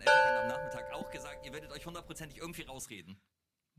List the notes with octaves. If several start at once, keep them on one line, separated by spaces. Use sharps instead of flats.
C5 D5 A5 F#6 G#6